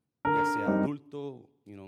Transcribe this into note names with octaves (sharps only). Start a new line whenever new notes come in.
D3 A#4
G3 C4 D#4